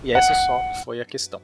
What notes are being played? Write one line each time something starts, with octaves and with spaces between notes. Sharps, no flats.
F#5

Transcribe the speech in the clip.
E essa só que foi a questão.